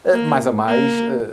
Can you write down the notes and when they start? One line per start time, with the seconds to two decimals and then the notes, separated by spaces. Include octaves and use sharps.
0.13 A#3
0.68 A#3